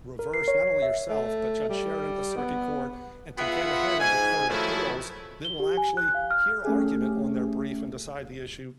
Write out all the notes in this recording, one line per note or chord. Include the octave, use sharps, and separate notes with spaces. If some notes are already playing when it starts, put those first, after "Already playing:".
A#4
C7
C#5
E5
A3
G3
B3
B3 F4 G#4 E5 F#5 B5
G#2 G#5
D#3 F3 F#3 A3 E4
G7
G4
G#5
F#6
F5
F6
A3 C#4 G4 G#4